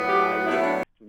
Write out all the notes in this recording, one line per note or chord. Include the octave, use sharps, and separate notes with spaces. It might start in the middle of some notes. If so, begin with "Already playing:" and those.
Already playing: A2 F#3 B3
G4
F#4
A2 F#3 B3 E4
D4